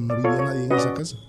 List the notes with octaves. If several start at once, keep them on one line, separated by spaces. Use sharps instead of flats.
D5
F4 A4 C#5
C#5
C#4 F#4 B4 D#5
D5